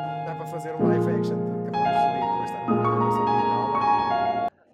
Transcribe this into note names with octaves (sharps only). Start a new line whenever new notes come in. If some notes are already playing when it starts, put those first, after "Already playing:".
Already playing: D#3 F5 G#5
A#2 F3 G#3
G#5
F5
G#5
A#5
A#2 G#3 D#6
C#6
A#5
A#5
G#5
A#5
A#5
C#6
G#5
A#5
G#5
F5
F5